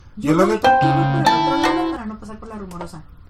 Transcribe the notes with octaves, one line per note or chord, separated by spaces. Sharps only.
C5 G5
C#3
E4 A5
F#4 C5